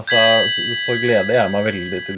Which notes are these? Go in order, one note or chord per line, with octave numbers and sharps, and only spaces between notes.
G6 G#6 B6 F#7